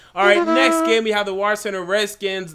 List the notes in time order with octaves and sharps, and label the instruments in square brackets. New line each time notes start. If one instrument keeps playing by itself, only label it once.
[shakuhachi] F#4
F4
E4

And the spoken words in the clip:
All right, next game, we have the Washington Redskins.